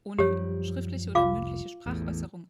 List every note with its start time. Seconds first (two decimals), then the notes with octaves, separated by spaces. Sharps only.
0.19 F#2 F3 G3 G4 C#5
1.15 F1 C2 F4 F5 D6
1.86 A1 E2 A2